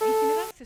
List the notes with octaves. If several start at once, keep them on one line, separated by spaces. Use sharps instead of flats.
A4